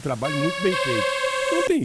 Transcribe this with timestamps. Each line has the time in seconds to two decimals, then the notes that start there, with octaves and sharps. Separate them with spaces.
0.24 C#5
0.72 C5